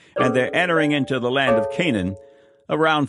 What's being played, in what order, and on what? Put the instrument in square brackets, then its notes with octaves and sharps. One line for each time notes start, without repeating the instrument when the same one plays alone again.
[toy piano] C#4 G#4 A4 B4 C5 D5
D5 G5
G#4 A4 C#5 F5 A5